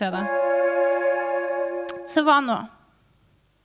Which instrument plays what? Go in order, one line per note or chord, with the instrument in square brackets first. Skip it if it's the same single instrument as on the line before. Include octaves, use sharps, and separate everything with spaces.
[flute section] F4 C#5 D5 G#5